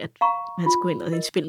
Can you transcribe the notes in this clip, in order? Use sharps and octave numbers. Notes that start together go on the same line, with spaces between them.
F5 A#5 C#6
F4
A#4 D#5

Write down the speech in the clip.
at han skulle ind og indspille